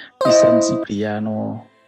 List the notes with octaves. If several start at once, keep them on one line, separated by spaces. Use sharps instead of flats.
E4 C5 D#5